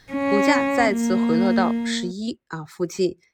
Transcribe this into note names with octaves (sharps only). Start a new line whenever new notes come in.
C#4
A#3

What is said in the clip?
股价再次回落到十一啊附近，